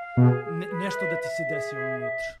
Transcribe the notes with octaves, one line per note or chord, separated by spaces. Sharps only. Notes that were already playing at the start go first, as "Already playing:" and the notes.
Already playing: F5
B2 G#4
G#4
B4
E5
E5
G#4
E5
E5